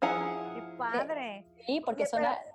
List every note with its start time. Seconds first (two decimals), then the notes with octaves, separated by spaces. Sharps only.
0.02 F3 E4 G#4 F#5 A#5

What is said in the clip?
¡Qué padre! Sí, porque son